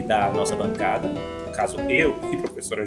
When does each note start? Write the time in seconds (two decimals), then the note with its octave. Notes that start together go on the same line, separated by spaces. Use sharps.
0.22 C3
0.34 A4
0.49 G#3
0.64 A3
0.79 E4
1.03 D4
1.16 E3
1.47 D#5
1.78 C#4
2.01 E4
2.23 F4